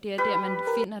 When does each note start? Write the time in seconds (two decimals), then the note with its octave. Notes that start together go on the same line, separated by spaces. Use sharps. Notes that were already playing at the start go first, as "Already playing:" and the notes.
0.18 G3 B4
0.67 A#4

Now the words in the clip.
Det er der, man finder